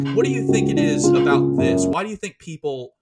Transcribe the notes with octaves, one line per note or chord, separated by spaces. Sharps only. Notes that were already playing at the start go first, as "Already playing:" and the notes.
Already playing: C#3
C#3 F#4
C#2 F#4
C#2 D4
C#3 F4
C#3
F#2